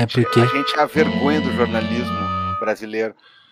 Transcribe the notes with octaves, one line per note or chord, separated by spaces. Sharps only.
A4 B4 D#6
F#2 F3 A3 A#3 C5 B5
C#5 D5
D#6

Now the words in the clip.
gente, né? Porque... A gente é a vergonha do jornalismo brasileiro